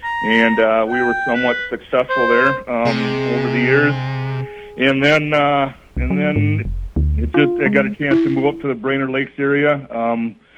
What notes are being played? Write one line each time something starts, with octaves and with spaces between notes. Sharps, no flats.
A#5
G5
B4
C5
C3 G#3
C2
F#3
G#2
F1
D2
F4
G#3
E4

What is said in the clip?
and uh, we were somewhat successful there um, over the years. And then uh, and then it just I got a chance to move up to the Brainerd Lakes area, um,